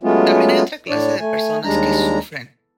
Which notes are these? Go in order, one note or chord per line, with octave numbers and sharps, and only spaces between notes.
F#3 G#3 A3 B3 C#4 F4
A2 D4 C#5 D5
A3 G#5
D#2 G3 G#3 D4 A#5